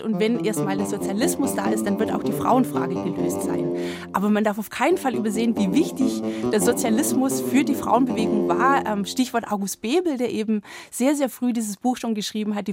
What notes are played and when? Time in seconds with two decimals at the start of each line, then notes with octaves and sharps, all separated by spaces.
0.13 F3
0.35 E3
0.56 D3
0.78 G2
1.00 F2
1.22 F2
1.43 G2
1.66 A2
1.86 G2
1.99 G2
2.08 F2
2.24 C3
2.31 D3
2.52 D3
2.74 C3
2.95 G2
3.18 F2
3.31 G2
3.43 F2
4.91 G2
5.14 B2
5.34 F2
5.56 G2
5.72 E2
5.78 F2
6.01 A2
6.23 A2
6.43 B2
6.61 F2
6.66 G2
6.87 A2
6.98 A2
7.09 B2
7.31 C3
7.43 B2
7.53 A2
7.68 A2
7.75 G2
7.96 E2
8.09 G2
8.18 F2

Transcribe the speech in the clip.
Und wenn erstmal der Sozialismus da ist, dann wird auch die Frauenfrage gelöst sein. Aber man darf auf keinen Fall übersehen, wie wichtig der Sozialismus für die Frauenbewegung war. Ähm, Stichwort August Bebel, der eben sehr, sehr früh dieses Buch schon geschrieben hat, Die